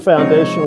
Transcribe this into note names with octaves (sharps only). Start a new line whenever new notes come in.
C3 F3 G#3 C4 D#4 C#5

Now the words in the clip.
Foundation